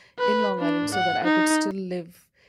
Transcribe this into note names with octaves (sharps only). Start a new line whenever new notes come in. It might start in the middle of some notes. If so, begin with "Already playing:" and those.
B4
D4
F#5
D#4